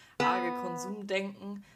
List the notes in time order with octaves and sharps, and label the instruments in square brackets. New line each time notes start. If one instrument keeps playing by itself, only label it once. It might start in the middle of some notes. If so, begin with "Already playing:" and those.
[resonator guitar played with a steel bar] B3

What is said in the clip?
arge Konsumdenken.